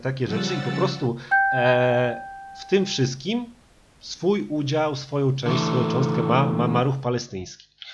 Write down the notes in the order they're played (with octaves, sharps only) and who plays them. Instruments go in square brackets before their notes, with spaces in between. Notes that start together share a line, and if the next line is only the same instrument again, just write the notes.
[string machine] C#3 F3 G3 F#5 E6 A6
[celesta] G5 G6
[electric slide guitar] D3 E3 A3